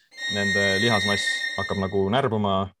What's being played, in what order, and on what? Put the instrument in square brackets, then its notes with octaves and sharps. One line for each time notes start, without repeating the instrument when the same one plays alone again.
[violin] A#6 C7